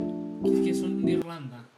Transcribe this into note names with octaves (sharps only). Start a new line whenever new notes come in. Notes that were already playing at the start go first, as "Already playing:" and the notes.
Already playing: F3 A3 D4
G3 C4 E4 G4
E3 A3 C#4 F#4